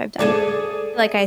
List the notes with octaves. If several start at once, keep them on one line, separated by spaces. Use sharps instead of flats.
G#4 A4 D5